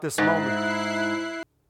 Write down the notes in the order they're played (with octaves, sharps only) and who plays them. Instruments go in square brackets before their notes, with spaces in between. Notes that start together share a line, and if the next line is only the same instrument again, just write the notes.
[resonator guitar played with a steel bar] G#2 [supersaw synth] E4 F#6 C7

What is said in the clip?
this moment.